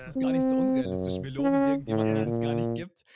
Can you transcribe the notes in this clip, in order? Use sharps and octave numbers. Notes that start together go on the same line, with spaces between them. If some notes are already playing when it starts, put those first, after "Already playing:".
C4
F#2
C#4
A2
A#2